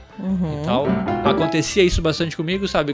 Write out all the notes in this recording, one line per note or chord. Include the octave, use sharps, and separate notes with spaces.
C2 F#2 A2 C3
G#2 B2 F4 G5
C#2 A#2 G3 G4 D6
E4 E5 G#5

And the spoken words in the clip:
Uhum. e tal. Acontecia isso bastante comigo, sabe?